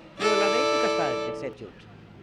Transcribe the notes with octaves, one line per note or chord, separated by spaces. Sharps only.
E4 A4 D5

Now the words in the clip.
mögulega veitingastæðinir setja út.